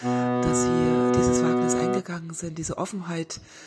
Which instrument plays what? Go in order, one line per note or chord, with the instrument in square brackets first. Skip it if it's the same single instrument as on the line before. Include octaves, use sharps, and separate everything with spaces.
[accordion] B2 B3